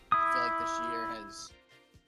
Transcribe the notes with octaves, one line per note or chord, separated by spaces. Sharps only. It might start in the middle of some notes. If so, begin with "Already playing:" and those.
E4 D#6